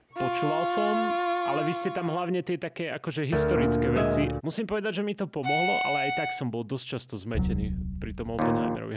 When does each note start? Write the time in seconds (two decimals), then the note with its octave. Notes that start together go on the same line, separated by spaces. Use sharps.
0.14 F4 C#6
3.32 D2 A3 A#4
3.56 A#2
3.96 G#3 D#5 E5
5.45 F#5
7.35 D#1 C2 F#3
8.39 D#2 A#2